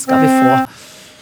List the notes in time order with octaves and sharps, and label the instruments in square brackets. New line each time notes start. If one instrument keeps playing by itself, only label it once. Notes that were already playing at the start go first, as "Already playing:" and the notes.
[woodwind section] C4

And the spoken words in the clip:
skal vi få